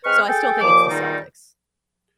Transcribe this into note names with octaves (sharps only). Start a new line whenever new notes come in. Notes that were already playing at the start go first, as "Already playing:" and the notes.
G#3 C4 B4 C#6 F6
G#4 A4 G5
D#2 A#2 F3 D6
E2 A#2 D#3 G3 D#4